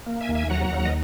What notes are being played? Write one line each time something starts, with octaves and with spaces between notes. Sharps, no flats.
A#3
E5 G#5
D#2
E5 G#5
F#3 F#5 A#5
D#2
D#5